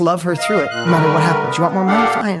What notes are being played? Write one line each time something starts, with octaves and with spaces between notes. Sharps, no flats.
A#3
D#5 F5
A#2 F#6
D3 G3 A3 A#4 B4
B3
A#2 D4 G4 A4 F5 F#5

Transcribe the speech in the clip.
love her through it, no matter what happens, you want more money? Fine.